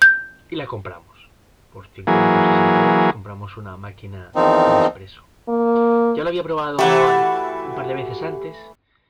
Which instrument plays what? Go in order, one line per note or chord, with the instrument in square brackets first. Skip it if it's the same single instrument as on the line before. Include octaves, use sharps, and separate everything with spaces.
[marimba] G6
[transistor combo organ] E3 F#3 A#3 G#4
[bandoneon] E2 D#3 F3 C4 D#4
[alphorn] A#3
[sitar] E3 A3 [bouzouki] E4 F#4 [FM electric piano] G4